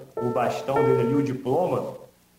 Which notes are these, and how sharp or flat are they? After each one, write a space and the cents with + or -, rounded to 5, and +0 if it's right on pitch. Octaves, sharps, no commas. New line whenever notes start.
A4 +10
A4 +45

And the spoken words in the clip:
o bastão dele ali, o diploma,